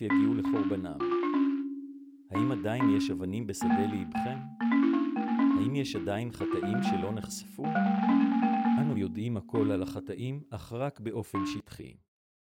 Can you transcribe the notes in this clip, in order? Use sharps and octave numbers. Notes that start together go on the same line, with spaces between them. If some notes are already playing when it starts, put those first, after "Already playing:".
C#4
C#4
D4
F4
F4
D4
C#4
D4
C#4
A#3
A3
A3
A#3
C#4
E4
D4
A3
A#3
C#4
D4
E4
E4
F4
G3
G3
A3
A3
G3
A3
A3
A#3
C#4
A3
A#3
A3
A3
A#3
C#4
D4